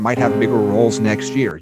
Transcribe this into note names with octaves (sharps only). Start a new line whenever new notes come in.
C3 G#3 C4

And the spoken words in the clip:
might have bigger roles next year.